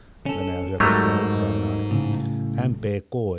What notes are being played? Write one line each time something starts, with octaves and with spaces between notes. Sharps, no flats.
C#4 A4
G#2 F#3 G3 A3 A#4 C#5 D#5
A2 C#3